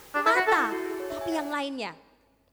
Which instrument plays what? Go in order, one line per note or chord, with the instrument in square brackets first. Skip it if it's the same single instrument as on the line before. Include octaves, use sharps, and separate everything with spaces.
[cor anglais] D4 [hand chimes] G#4
[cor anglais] E4
F#4
A4
[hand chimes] E4
F#4
G#4
C#5
E5
G#5
F#5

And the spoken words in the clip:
mata, tapi yang lainnya.